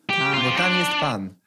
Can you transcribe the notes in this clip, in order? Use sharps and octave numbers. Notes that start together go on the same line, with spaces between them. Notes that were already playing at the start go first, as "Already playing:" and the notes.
G4
F4
C4
D4